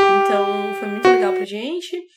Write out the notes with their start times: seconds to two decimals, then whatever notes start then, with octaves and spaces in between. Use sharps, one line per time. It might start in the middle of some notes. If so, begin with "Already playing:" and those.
Already playing: G4
1.05 F#4